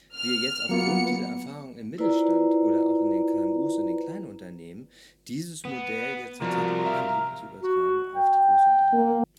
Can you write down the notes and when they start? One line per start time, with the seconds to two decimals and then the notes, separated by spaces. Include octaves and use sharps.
0.14 F6
0.69 F#3 A#3 B3 F4 C#7
1.98 E4 F4 B4 C5 D5 A#5
5.65 B3
6.42 C3 F3 G3 F#4 A#4
6.85 E5 F5
7.63 F#4
8.15 G5
8.93 A#3